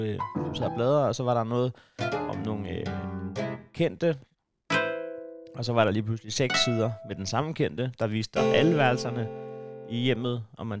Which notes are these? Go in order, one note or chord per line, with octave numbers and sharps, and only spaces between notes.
B5 C6
F2 D3 E3 F3
F1
E3 G5 G#5
B2 F4 E5
D#2 D4 G#4
F#2
F#2 G3
C3 G#3 E4
E4 B4 C5
E5 F#5
C3 A3